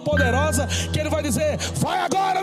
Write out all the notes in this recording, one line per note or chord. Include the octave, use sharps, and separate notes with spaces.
F2 G6